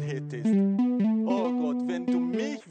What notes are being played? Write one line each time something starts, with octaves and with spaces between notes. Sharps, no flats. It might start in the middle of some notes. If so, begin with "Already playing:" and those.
Already playing: D3
A3
G3
B3
G3
A3
B3
A3
B3
B3
A3